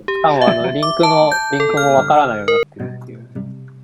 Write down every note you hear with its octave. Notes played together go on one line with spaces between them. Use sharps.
G4
E5
D6
A5
G6
A4
F6
A#4